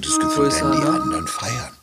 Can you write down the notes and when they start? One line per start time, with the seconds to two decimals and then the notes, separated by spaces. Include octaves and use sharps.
0.06 D#4 D#6